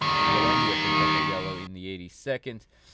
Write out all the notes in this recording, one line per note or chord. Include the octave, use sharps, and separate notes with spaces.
D#3 G3